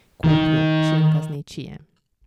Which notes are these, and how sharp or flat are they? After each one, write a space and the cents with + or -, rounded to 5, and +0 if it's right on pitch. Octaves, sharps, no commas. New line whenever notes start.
D#3 +15